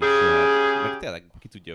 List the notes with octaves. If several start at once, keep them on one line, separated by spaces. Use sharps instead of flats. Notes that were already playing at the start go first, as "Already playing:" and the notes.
C#3 G4 G#4